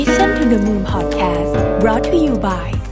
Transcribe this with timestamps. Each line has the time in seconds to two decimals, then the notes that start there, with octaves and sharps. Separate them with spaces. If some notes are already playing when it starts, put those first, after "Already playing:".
0.07 B3 D#4
0.94 D3
1.54 A2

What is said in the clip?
Mission to the Moon Podcast brought to you by